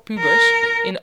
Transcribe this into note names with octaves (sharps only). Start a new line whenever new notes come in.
A#4